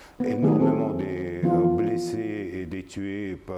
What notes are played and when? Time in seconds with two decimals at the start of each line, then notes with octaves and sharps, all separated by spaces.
0.20 B3
0.42 D#3 F#3 A3 D4 G4 G#4
0.60 C4 G#4 A4 B4
1.43 E3 F3 B3 D4 F4